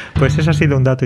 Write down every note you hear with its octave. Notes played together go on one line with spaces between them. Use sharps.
D2 G2 D3 D#3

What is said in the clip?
pues ese ha sido un dato